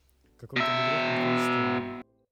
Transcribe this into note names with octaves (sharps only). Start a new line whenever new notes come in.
B2 E5